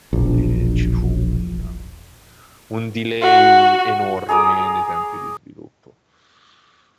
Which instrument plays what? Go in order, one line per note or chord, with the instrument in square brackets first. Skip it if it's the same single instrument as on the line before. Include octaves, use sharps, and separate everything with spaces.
[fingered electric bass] E1 A#1
[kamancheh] F#4
[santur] G#4 A#5 D6 D#6